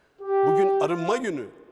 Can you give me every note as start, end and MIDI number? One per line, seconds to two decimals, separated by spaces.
0.21 0.86 67
0.88 1.17 65